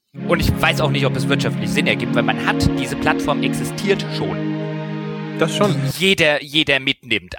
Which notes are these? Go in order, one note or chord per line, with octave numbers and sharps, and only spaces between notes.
C#3 F3 G#3
D#3 A#3 C#4 F4
D#3 G#3 D#4
C#3 F3 C4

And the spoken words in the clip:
Und ich weiß auch nicht, ob es wirtschaftlich Sinn ergibt, weil man hat, diese Plattform existiert schon. Das schon. jeder, jeder mitnimmt.